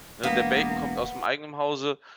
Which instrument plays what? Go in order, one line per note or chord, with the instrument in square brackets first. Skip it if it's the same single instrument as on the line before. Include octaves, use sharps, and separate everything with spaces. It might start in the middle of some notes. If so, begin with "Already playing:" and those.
[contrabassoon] E1 [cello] A#3 [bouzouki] B3 [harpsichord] A#4 F5